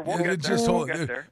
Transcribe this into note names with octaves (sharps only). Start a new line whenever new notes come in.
F3
A#3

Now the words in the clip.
We'll get Just there. hold we'll get there.